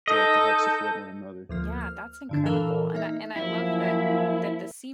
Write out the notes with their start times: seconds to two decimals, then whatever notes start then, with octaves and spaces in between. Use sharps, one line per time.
0.08 D#4 A4 D#5 G6
1.49 D2 F3 A#3
1.81 F6
2.29 G2 D3 D4
2.45 A#2 E3 A4 A#4 F5 E6
2.94 A#3 D#4 E5
3.36 F#2 F3 A#3 E4